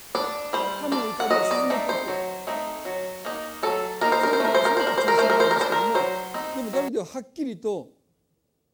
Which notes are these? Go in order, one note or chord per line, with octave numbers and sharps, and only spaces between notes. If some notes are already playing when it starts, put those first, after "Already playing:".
D4 D5
G3 C5
D4 D5
F#5
F#3 D#5
D5
A3 C4 D#4
C5
F#3
A3 C4 D#4
F#3
A#3 D#4
F#3 A4
A#3 D#4 A#4
C5
A#4
C5
A3 A#4
C5
A#4
D4 C5
A#4
C5
A#4
A3 C5
A#4
C5
A#4
D4 C5
A#4
F#3 C5
C4 D#4
F#3